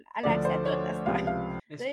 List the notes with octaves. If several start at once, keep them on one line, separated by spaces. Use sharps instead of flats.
D2 D3 F3 D5
C5
C#5
C#2 C3 F3 F5
F5